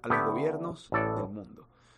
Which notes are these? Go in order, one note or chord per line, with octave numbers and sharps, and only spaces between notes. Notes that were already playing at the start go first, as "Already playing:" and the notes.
D3 A3 B3 G4
A1 A2 A4 D5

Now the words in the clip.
a los gobiernos del mundo